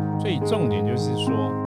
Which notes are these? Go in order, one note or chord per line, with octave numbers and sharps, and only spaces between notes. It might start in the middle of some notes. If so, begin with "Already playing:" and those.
Already playing: G#2 D#3
D#3
G#3
G#2
D#3
C4